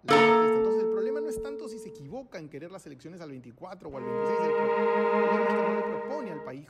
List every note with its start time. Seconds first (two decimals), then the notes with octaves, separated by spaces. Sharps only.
0.08 A#3 A4 A#5
3.96 G#3 A#4